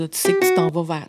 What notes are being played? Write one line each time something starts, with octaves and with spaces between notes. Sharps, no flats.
G4
F#4